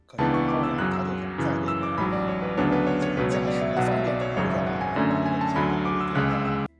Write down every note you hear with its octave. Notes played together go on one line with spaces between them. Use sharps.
C#2 C#3 E3 B3 D4 A5
C#6
D6
E6
F#2 C#3 F#3 F#6
E6
F#2 C#3 E3
E6
D6
A1 G#2 F#3 B5
D5
C#5
B4
D2 C#3 F#3 B3 D4 C#5
B4
C#5
C#5
C#2 B2 F#3 B4
C#5
D5
E5
B1 B2 F#3 F#5
E5
D5
C#5
G#1 F#2 C#3 F#3 C#5
E5
F#5
G#5
F#2 D3 A3 C#4 D5
E5
G#5
A5
D2 D3 F#3 B5
D6
E6
C#2 C#3 G#3 F#6
E6
E6